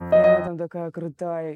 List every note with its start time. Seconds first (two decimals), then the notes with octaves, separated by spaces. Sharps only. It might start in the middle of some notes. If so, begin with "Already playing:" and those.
Already playing: F2
0.12 D#5
0.24 D#5